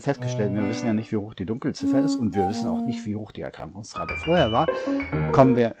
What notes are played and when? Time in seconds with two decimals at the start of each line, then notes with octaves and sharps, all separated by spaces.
0.17 B2
0.57 B3 D4
1.81 C#4
2.34 G5
2.49 A#3
3.96 D#6
4.09 D7
4.23 F7
4.37 F#7
4.55 C#6
4.68 C5
4.86 C#4
5.00 C#7
5.12 D#2
5.29 A#4
5.42 A#3